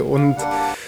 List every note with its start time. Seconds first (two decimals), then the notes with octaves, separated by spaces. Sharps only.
0.14 F5
0.36 G3 A#3 D4 F#5